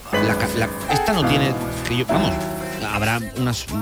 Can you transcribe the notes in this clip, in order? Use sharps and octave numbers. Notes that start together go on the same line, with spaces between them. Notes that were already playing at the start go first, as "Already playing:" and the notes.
G#1 F#2 G#3 B4 B6 F#7
G#4 A4 F#5 G5
G#1 B2 E3 F5
D#2 F#3 E4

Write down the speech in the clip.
la ca- la- esta no tiene. Que yo, vamos, habrá unas